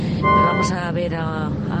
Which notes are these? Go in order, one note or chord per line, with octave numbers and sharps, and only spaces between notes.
D2 G3 G#3 G4 B4 C6